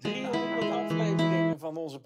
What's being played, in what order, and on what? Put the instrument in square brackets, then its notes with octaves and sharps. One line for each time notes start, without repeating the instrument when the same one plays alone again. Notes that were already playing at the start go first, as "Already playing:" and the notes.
[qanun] G#3
E4
G#3
E3
E4